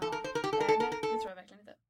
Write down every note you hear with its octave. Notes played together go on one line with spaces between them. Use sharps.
A4
A#4
C5
A#4
G4
A4
A#4
A4
A#4
A#4
A4